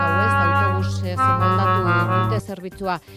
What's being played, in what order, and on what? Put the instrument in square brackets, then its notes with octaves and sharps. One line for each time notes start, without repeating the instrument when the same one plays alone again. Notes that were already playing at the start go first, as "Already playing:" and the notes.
Already playing: [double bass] G2 [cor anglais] C#4
[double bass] G#2 [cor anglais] C4
[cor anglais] F#3
F#3
[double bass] A2 [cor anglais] F3
[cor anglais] F#3